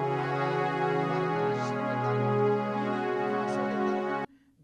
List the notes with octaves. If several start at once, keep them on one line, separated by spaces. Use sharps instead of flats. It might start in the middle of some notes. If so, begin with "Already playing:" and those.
Already playing: C#3 E3 C#4 F#4 G#4
G#4
B2 G#3 C#4
G#4
F#4
C#3 G#3 C#4
F#4
F#4